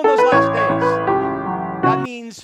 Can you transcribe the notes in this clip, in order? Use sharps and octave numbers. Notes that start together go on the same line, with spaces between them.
A4
B4
A1 C#5
C#5
A1
B4
C#2 G4
F#3
C#3 F#4